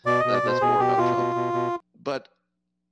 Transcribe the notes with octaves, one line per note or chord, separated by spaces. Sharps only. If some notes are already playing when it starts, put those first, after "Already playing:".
B2 D5
B2 D#5
D5
B2 C5
B2 G#4
B2 G4
B2 F4
B2
B2
B2